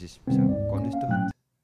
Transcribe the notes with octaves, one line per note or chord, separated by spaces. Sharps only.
C3 D#3 G3 B3 C4
D2 G#2 D5
A#3 C#4
F5
A2 F#3 A3 C#4 G5 F#6